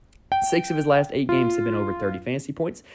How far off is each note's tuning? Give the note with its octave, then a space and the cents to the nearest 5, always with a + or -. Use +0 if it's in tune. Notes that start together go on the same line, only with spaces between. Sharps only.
G5 -15
F4 -10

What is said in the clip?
Six of his last eight games have been over 30 fantasy points.